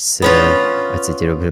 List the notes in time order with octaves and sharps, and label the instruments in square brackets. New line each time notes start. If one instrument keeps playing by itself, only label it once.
[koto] B3 C#4 F4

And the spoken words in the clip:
se, ať se ti dobře